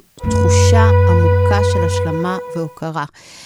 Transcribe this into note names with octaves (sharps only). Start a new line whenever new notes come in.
F#2 A3 B4